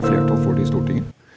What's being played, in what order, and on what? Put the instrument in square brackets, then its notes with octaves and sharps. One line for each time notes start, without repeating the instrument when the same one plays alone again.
[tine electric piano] A2 D3 A#3 C5 E6